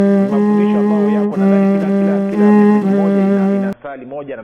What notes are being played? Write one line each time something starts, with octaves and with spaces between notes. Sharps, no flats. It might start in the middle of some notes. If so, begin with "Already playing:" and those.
Already playing: G3
G#3
G3
G3
G#3
G3